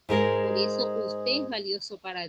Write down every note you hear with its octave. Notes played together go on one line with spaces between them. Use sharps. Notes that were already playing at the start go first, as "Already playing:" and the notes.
G#2 G#3 A#4 D#5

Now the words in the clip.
Por eso usted es valioso para